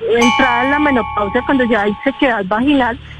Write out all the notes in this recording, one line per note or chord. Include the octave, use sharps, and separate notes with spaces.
G#5 A5 C#6 C#7 D7 F#7